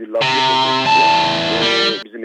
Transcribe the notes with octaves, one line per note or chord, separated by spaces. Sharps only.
C3
E2 A5
G3